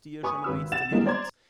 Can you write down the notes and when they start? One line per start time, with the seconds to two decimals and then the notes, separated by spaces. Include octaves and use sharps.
0.23 B4 G#5 C#6 D#6
0.44 G#1 B4 E6
0.72 F#5 A6 E7
0.91 E3 G3 G#3 A#3 B3 F4
1.06 C5 D5 A#5 C6 G#6